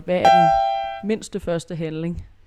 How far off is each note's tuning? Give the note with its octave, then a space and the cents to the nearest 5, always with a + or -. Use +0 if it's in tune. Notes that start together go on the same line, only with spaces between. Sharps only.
E5 +25 G5 +0